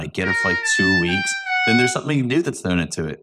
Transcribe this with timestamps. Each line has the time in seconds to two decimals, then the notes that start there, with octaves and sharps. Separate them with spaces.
0.23 A#4
0.63 A5
1.09 G5
1.46 F#5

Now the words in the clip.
I get it for like two weeks, then there's something new that's thrown into it.